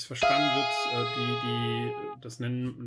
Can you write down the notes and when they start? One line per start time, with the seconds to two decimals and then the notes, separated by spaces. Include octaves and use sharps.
0.23 G#4 E5 F5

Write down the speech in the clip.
es verstanden, wird äh, die, die, das nennen,